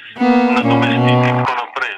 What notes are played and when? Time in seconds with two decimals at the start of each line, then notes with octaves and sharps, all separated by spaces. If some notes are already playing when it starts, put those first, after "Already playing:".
0.18 A#3 B3
0.62 A#2 A#3 C#4
0.93 B2